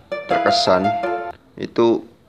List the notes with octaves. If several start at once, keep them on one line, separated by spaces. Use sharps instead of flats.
D5
E4 G#4 B4 F5
F5
A5
F5
F4 A4 D5